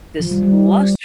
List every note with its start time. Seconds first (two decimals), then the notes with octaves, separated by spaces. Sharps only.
0.20 F3
0.31 G3
0.43 G3